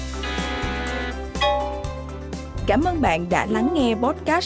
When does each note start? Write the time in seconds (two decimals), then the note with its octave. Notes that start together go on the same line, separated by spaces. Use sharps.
0.24 B3 G#4
1.41 D5 G#5 C#6 B6
2.55 F#1
3.50 F4 F#4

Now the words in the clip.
Cảm ơn bạn đã lắng nghe podcast